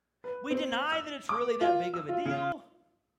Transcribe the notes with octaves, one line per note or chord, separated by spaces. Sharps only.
B4
C4
E6
D6
F4
E6
F4
C#3